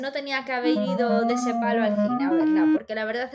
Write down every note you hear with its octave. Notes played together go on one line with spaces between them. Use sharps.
D#4
G#3
F#3
A#3
G#3
A#3
B3
B3
A#3
G#3
A#3
G#3
G#3
B3
C#4
E4
D#4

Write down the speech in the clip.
No tenía que haber ido de ese palo al cine a verla, porque la verdad